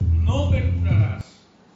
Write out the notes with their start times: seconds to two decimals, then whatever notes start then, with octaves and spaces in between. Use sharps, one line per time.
0.01 E2
0.29 F2
0.50 E2
0.56 F2
0.91 G#2